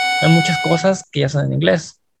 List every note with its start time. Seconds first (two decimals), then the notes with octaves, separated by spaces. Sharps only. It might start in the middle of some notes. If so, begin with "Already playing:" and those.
Already playing: F#5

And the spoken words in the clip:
hay muchas cosas que ya son en inglés,